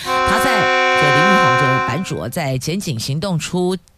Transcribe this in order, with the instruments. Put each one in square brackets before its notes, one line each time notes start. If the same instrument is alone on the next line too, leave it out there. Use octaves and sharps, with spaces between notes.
[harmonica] C4 F#4